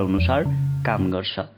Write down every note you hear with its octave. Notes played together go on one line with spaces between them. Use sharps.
F2
C#3